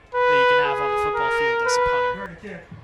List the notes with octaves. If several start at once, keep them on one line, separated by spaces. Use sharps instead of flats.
B4
G#4
A#4
B4